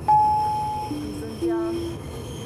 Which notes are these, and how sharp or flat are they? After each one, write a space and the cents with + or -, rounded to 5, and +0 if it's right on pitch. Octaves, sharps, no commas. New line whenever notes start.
G#5 +40
D4 +15
E4 +45